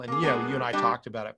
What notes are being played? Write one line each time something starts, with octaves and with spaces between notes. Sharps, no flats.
A#3 G#4
G#3 A#3 B3 D4 F#4 G#4
G3 D4 G4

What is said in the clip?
And you know, you and I talked about it.